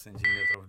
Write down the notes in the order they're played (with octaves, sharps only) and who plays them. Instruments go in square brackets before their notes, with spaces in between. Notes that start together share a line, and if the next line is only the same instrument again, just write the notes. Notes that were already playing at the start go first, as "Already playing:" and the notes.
[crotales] B6